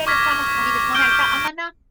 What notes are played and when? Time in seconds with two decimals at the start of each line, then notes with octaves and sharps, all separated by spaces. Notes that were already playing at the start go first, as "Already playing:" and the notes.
0.07 C#6 D6 F6 G#6 A#6 B6
0.95 D6 F6 G6 D7 G7